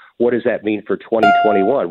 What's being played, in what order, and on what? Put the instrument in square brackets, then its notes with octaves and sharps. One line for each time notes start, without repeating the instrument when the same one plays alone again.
[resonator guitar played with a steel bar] F5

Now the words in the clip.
what does that mean for 2021?